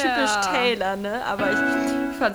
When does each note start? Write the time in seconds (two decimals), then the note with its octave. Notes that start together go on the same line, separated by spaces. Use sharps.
1.39 B3 C#4 E4 E5 F#5